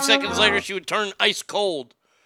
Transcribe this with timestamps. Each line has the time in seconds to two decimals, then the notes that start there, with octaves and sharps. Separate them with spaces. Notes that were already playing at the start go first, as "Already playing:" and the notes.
Already playing: C#4
0.26 F2 F3 A#3 A#4
0.36 A#4
0.45 G#4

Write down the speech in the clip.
seconds later she would turn ice cold.